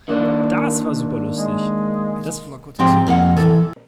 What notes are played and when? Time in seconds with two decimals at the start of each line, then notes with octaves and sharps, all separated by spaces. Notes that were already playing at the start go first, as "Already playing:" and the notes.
0.08 D#3 A#3 D4
1.34 G#3
2.79 G#2 F3 C4 G4 F5 G5
3.07 F2 A#3 G4 F#5
3.37 E3 A4